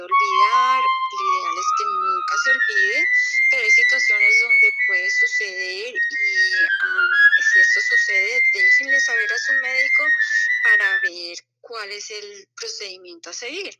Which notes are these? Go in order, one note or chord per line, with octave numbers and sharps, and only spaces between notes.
C#6
C6
C6
D6
C#6
D6
D#6
E6
D#6
E6
D#6
F6
A#6
A6
A#6
C7
B6
C7
C7
B6
C7
C7
C#7
C#7
B6
A#6
C7
A#6
G#6
G6
F#6
F6
G#6
A6
A#6
B6
A#6
C7
C7
B6
A#6
G#6
A6
A#6
C7
B6
C7
A#6
A6
A#6
B6
A#6
A6